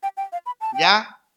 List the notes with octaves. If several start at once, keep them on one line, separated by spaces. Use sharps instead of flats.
G5
G5
F5
B5
A5
G5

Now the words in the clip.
Ya,